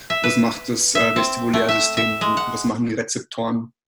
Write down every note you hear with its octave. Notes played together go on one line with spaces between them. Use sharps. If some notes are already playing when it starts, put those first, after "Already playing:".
E5
B4
E5
C4
A3
E5
E5
G#3
F#5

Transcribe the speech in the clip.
was macht das äh, Vestibulärsystem, was machen die Rezeptoren,